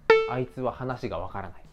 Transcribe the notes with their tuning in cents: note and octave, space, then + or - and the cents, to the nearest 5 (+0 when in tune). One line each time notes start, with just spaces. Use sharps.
A4 +15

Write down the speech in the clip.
あいつは話がわからない。